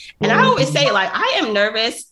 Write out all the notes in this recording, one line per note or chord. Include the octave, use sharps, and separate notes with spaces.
D#3 G#3 A4 A#4 C#5
D3 D#3 D4
E5 C#6 F#6
C6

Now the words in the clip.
And I always say, like, I am nervous.